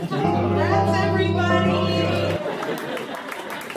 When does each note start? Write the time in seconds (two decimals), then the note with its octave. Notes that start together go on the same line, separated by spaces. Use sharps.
0.19 G4
0.24 G2 F4 G#4
0.40 G2
0.56 G3
0.71 E3 E4 G4
0.87 G2 E4
1.03 G2 E4
1.19 G3
1.35 E3 F4
1.50 G2 C5 E5
1.66 G2
1.82 G3
1.97 E3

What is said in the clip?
flu. bug. Congrats, everybody! Oh, God.